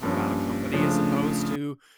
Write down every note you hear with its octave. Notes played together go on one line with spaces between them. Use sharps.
G2 F3 A#3 C#4 A5
C#3 F3 A3 D4